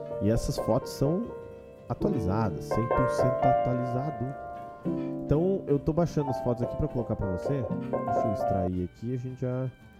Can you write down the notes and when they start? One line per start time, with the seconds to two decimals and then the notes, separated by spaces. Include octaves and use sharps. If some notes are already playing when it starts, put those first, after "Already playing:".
Already playing: D3 A#4 D5 E5
0.11 A#4 D5
0.34 C5
0.58 C5
0.82 A#4
1.06 C5
1.29 A#4
2.00 D3 A3 E4
2.71 C5
2.91 C5
2.95 A#4 D5
3.18 C5 E5
3.42 D5 F5
4.85 D3 G3 C4 E4
6.20 A5
6.27 E5 G5
6.63 C5 E5
6.98 C5
7.21 A#4 D5
7.45 C5
7.63 C5
7.69 C3 G3 A#3 A#4
7.93 C5
8.07 F5
8.16 C5 E5
8.40 D5 F5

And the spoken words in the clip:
E essas fotos são atualizadas, 100% atualizado. Então, eu tô baixando as fotos aqui pra colocar pra você. Deixa eu extrair aqui, a gente já